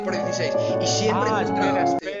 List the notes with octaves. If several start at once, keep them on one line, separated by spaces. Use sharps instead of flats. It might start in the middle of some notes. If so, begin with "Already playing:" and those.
Already playing: G#3 F#5
B2
D5
B2 C#5
B2 C#5
A2 D5
A2 F#5
A2 F#5
F#3
F#2 A4
G#3 C#5
F#5
F#2 G#5
C#3 F#5
F3 F5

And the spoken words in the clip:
por 16 y siempre ah, encontrabas, espera, tío.